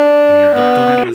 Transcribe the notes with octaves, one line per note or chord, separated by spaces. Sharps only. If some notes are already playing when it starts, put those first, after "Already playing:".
Already playing: D4
B3